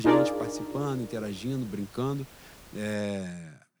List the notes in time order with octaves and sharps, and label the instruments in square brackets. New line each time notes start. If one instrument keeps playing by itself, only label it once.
[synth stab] D4 D#4 F4 G#4 A#4 D5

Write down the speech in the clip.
gente, participando, interagindo, brincando. É,